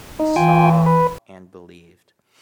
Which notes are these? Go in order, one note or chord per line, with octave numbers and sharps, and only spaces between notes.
D#4
E3 F4 G5 G#5
B4